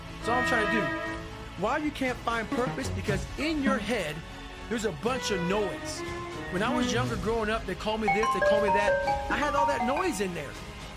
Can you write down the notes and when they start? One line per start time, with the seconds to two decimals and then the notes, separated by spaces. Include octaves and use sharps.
0.23 E4 D#5
2.52 C#4
2.67 D#3
2.85 F#2
3.09 C#3
3.40 D#5
3.66 G#3
5.14 B4
5.54 D#4
5.98 F4
6.34 D#3
6.67 B3
6.96 B2
8.08 G5
8.23 C6
8.42 D5
8.68 A#5
8.87 C#5
9.07 G#5
9.30 D#4
9.42 D6
9.58 A#5
9.80 F#5
9.97 A5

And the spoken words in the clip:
That's all I'm trying to do. Why you can't find purpose? Because in your head, there's a bunch of noise. When I was younger growing up, they called me this, they called me that. I had all that noise in there.